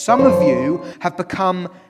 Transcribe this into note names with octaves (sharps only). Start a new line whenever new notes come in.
C#5
F#2 F3 C5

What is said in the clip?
Some of you have become